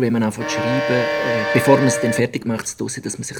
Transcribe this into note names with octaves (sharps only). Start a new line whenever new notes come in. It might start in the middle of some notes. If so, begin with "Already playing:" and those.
D#3 D5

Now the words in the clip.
wenn man anfängt zu schreiben, äh, bevor man es dann fertig macht, dass man sich